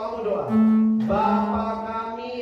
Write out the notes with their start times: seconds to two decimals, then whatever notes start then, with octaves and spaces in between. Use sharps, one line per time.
0.49 A3
1.23 G#3